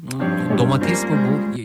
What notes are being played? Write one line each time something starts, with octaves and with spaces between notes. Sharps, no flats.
G2 F3 G3 C4 G4 C#5
G2 G3 C4 G4 C#5
G3 A#3 C#4 F4 C5
G3 G#3 C#4 F4 C5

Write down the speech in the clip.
Hmm, Domates mi bu?